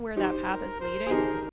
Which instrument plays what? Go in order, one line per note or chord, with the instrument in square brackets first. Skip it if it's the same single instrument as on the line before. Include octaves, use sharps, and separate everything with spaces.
[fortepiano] D#4 G4 [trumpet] C5
[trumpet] A#4
C5
[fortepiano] G#4
[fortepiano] D#4 G4 [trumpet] A#4